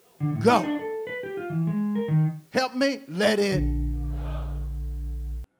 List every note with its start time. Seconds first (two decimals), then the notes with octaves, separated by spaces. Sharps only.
0.20 D3
0.35 A2
0.50 D#4
0.64 D4
0.79 A4
1.07 B4
1.23 G4
1.37 F4
1.50 E3
1.67 G#3
1.95 A#4
2.08 D#3
3.52 A#1 D3